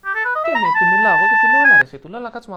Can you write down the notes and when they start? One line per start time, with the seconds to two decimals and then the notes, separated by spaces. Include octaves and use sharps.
0.05 G4
0.15 A4
0.25 B4
0.35 D#5
0.44 E5
0.55 A#5
0.65 B5
0.75 A5
1.64 G#5